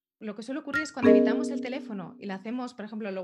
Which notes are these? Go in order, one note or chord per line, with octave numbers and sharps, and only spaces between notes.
F6 A#6
B3 C#4 G#4 A#4 D#5